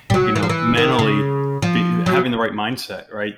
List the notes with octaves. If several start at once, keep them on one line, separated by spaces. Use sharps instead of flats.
G3
F#3
E3
F3
E3
D#3
C#3
F3
F#3